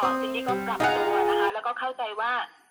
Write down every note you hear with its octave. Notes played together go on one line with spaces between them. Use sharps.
C4 D#6
G3
D#4 F4 G#4 F#5 A#5